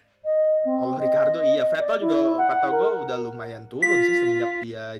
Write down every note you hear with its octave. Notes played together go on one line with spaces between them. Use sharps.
D#5
C4
D#5
D5
E4
F#5
A#4
F4 B6